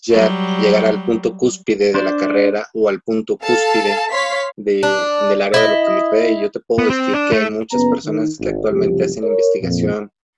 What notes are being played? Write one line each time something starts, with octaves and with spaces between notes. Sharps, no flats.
F#3 G3
D4 C5 D5
A4 F5 A5
C#5 F5 C6 B6
D4
E4 D#5
B3
C4
D4
A3
F#1 B3 C#4 B4 A#5
D#3
G#1
F#1 C2 F3 G4
A#4 C#5
F2 A#2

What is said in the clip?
ya llegar al punto cúspide de la carrera o al punto cúspide de, del área de la optometría. Y yo te puedo decir que hay muchas personas que actualmente hacen investigación,